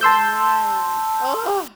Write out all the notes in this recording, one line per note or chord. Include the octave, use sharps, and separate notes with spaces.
A5 C6 E6 G6